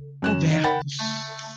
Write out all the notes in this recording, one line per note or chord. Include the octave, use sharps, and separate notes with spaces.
F#2 F#6 E7
D#4
A#4 F#5 G5 B5 A6